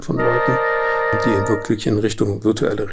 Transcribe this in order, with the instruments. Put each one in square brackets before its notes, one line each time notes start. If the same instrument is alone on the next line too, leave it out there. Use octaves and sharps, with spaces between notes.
[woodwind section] A#4 C5 D5 D#5 A5 A#5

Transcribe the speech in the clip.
von Leuten, die wirklich in Richtung virtuelle